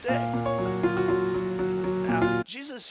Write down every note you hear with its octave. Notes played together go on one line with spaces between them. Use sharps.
A#2 F5
A#2
C#5
F#3
F#4
F#3 F4
F#4
F#3 F4
F#3
F#3
F#3
A#2
F4